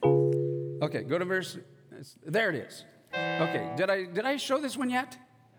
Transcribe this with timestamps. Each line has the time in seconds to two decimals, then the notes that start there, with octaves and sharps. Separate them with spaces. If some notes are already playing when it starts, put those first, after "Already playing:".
0.03 C#3 F4 G#4 B4
3.13 E3 C5 D5 F#5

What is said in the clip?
Okay, go to verse. There it is. Okay, did I did I show this one yet?